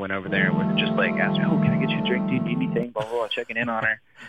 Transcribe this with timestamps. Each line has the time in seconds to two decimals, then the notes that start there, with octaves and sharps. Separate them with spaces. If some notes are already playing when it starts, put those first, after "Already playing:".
0.25 D#3 F3 G3 A3